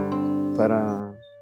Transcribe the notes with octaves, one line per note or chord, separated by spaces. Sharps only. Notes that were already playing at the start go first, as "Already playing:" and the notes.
Already playing: G2 D3 G3 C5
C4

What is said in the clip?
para